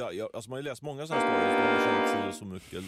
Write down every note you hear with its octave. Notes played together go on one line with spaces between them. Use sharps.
A#3 B3 D4 D#4 F4 G4